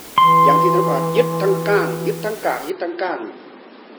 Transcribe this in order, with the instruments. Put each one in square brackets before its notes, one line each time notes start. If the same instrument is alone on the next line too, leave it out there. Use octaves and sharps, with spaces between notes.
[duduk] E3 [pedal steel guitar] C6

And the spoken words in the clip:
อย่างที่ท่านบอกยึดทั้งก้างยึดทั้งกากยึดทั้งก้าง